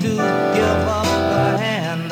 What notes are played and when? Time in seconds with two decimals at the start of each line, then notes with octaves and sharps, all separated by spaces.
0.17 A2 G3 B3 D4 D5
0.60 C5
1.04 C3 G3 B3 E4 B4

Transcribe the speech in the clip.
to give up the hand